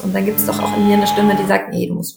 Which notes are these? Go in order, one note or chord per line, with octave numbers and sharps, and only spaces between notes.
G#2 D3
D2 G#5
D3